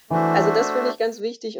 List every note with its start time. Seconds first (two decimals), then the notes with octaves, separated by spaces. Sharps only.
0.10 E3 A3 D4 F#4 C5 E5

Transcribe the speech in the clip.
also das finde ich ganz wichtig.